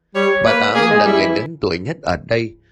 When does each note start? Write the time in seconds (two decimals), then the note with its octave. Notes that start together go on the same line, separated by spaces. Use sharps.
0.15 G3 C#5
0.45 A#3 B4
0.75 A#3 G#4
0.90 G#3
1.05 G3 E4
1.21 E3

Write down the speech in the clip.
Bà Tám là người lớn tuổi nhất ở đây.